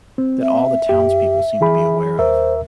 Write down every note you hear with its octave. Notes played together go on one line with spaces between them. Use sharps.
C4
E5
F#2 G4
E3 G#4 B5
D#2 A#4 C5 E5